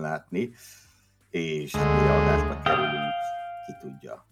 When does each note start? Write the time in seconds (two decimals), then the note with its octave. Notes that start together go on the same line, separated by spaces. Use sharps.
1.74 D2 G#3
2.66 F5 G5 D#6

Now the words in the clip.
látni, és hát mire adásba kerülünk, ki tudja,